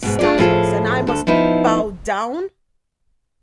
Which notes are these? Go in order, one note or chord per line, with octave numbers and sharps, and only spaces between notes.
G#2 B2
D4 F4 G4 G#4 D5
A2 F3 F4 G#4 A4
D2 A4
F3 B3 D#4 E4